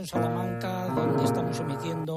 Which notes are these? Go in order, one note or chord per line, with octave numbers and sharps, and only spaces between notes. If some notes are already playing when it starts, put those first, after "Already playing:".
A#2
C3
A#2
C#3
C3
A#2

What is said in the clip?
en Salamanca, donde estamos emitiendo